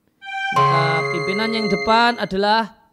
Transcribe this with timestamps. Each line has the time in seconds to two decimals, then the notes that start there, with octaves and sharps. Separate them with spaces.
0.20 G5
0.56 C#3 C6 C7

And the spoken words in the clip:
maka pimpinan yang depan adalah